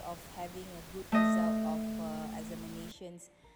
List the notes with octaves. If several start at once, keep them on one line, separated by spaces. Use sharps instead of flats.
A3 D#5